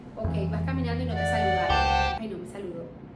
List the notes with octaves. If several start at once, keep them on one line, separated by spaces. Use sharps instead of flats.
F2 E3
D5 F#5
C#2 G4 C5 A5